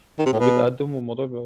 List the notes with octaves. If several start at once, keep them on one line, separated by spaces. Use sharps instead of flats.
D#3
C3
A2
B2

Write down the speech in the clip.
وبتقدم والموضوع